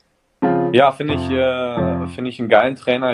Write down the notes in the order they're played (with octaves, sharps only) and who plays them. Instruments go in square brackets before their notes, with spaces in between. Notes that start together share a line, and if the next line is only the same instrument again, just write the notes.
[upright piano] C#3 F3 C4 F4
F2 C3 F3
F2 C3 F3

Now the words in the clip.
Ja, finde ich, äh, finde ich einen geilen Trainer.